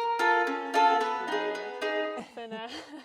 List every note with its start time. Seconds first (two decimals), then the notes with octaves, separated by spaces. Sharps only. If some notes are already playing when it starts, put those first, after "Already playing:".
Already playing: A#4
0.19 F4 A4
0.47 C#4
0.74 F4 A4
1.01 B3 B4
1.28 D#4 G#4
1.55 B3
1.82 D#4 G#4